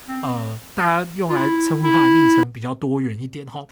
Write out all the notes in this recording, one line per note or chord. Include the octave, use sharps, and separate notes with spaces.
C4
F4
E4
E4